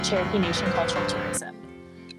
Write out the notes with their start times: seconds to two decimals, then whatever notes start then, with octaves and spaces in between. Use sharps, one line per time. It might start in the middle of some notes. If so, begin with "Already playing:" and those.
Already playing: D2 F#3
0.16 G2
0.43 A1
0.57 B4
0.66 A1 C5
0.75 B4
0.96 G2 C5